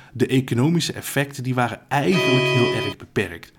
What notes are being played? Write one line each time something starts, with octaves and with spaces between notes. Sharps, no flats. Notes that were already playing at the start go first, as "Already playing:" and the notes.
C#3 E4 F#4 D#5